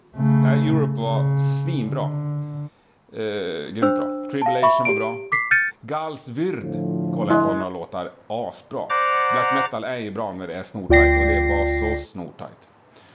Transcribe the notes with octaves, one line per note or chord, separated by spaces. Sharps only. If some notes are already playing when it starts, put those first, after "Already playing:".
C#3 A3
C#3
D3
D4 C5 E6
F5 A5
E5 B5 C#6
G4 D7
D6 B6 C7
F6 G6 A6 C#7 D#7
A2 D3 F3
G#3 E4
C5 D5 F#5 A#5 D6
D2 F4 D5 G5 A#6 C7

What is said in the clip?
äh, Europe var svinbra. Eh, grymt bra. Tribulation var bra. Gals Vyrd kollade jag på några låtar. Asbra. Black metal är ju bra när det är snortajt och det var så snortajt.